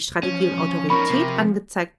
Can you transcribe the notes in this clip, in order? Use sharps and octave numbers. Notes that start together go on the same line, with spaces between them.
F3 C#4
C#4 D#4 A#4 B5 C#6
C3 F3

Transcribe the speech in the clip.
Strategie und Autorität angezeigt